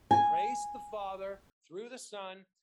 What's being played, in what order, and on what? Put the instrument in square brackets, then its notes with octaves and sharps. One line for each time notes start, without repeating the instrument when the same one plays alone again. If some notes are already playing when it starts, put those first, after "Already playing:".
[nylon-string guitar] G#5